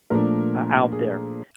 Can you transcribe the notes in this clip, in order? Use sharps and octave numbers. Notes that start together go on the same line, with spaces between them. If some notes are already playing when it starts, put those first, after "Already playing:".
A#2 F3 A3 D4 A#4
G#4